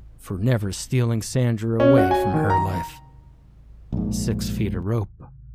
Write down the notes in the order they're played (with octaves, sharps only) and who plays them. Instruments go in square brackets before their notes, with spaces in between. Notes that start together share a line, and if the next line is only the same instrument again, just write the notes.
[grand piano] C#4
F#4
G#5
D#3
A#5
[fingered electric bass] A#1 G#2